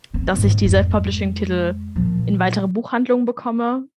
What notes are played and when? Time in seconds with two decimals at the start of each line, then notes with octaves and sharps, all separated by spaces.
0.14 A#3 C4
0.37 G#2
0.64 F2 G#3
1.96 A#2 F3